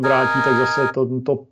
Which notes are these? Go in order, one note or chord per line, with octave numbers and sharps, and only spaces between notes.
A#4 D#5 G#5